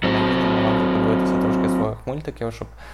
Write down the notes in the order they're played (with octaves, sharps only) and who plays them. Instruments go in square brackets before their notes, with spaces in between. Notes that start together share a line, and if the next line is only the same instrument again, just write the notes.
[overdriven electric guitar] F#3 C4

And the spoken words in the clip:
вона їде, могла вже подивитися трошки своїх мультиків, щоб